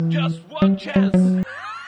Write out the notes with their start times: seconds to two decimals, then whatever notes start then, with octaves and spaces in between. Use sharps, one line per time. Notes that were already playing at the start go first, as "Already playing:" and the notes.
Already playing: E3
0.62 G3
0.96 G3
1.14 F#3